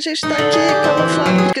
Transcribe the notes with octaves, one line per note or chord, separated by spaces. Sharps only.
D#4
D3
G#4
G4
C4
E3
F#4
F#3
G#4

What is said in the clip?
gente tá aqui camuflado, porque